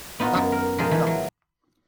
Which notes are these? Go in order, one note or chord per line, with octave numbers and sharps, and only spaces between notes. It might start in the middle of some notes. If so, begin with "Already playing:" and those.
B3 D#4 F4 F#4
F#2
A#4
F3 G#3 G#4 A#4
E3 F3
F#3